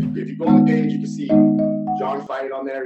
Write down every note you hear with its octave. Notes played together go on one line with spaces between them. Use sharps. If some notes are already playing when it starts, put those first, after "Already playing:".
Already playing: D#3 G#3 B3
D#3 G#3 B3 D#4
D#3 G#3 B3 D#4 D#5
D#5
F#5